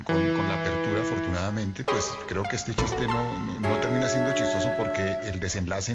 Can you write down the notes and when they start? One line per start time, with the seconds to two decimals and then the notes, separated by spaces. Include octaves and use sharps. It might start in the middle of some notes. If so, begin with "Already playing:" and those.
0.09 E3
1.88 C#4 G4 G#4 D#5 B5 C6
2.44 F5
2.78 A1 A#2 A4 B5 C7
2.92 F#4
3.08 A5 C6 E6
3.63 F3 F#3 D4 G#4 C#5 E5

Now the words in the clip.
con- con la apertura, afortunadamente, pues creo que este chiste no, no, no termina siendo chistoso porque el desenlace